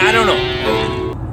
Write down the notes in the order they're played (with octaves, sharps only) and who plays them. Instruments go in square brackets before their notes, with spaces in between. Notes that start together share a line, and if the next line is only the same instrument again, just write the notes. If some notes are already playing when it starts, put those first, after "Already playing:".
[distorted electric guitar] C3 [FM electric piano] F#4
[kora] A3 E4 A4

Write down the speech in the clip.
I don't know.